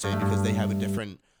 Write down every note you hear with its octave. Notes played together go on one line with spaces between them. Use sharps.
G2
A3
G2